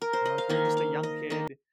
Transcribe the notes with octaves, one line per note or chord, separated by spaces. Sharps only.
A#4
C5
D#5
F5
D#3 A#3 D#4 G#5
F5
D#5
D#3 A#3 D#4